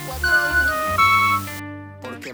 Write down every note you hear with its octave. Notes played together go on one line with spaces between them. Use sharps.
F4 F#6
D#5
C#6 E6